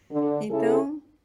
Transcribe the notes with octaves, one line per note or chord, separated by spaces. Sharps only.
D3
C#3 E4 G#4 A4